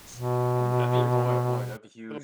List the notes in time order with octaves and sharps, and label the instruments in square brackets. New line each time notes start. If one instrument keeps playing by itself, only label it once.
[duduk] B2